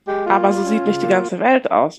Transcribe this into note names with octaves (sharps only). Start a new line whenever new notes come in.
G#3 G4
A#3 F4
G3
C#4
C#3
A#3